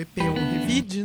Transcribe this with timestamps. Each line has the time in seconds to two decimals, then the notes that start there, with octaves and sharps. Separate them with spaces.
0.20 D1 E2 G3 G4 B4
0.36 D2 B3 D4
0.64 F2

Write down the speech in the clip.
EP, o Revide,